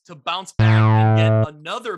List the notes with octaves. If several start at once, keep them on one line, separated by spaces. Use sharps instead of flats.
A2